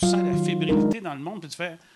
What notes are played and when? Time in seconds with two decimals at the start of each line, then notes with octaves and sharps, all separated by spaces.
0.02 F#3 F4 F5
0.33 D#3
0.69 G#3 D4 D#4 A#4